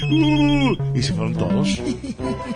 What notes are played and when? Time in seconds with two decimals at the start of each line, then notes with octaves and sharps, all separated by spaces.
0.02 D3
0.08 C#3
0.79 C#3
1.11 F#3
1.14 E3
1.50 G3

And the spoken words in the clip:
Uh, y se fueron todos.